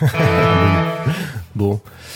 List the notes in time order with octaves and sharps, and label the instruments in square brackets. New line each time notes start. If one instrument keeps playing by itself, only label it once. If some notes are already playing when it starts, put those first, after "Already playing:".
[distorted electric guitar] E3 [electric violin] A4 D#5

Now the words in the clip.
à, à mener. Bon.